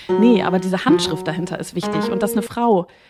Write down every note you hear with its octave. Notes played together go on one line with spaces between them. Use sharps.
F#3
F3
F#3
G#3
G#3
A#3